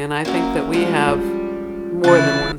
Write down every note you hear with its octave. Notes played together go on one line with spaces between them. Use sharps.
F#2 A#3 C#4 F#4
F3 G3 G#3 F4
A2 C#3 E3 E4 F#6 A6